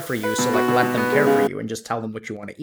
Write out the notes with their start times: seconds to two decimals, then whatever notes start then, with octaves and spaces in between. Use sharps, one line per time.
0.23 B4
0.38 B2
0.53 F#4
0.68 B2
0.83 B2
0.97 B3
1.12 G#3
1.26 C#3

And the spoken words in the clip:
for you. So like let them care for you and just tell them what you want to